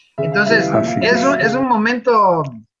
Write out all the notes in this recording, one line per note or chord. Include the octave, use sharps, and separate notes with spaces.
C#3 E5
F5
E3 G3 E5
F5
E5
A#2
F5
E5
F#3 F5
E5
C#3 F5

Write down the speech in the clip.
Entonces, es, un, es un momento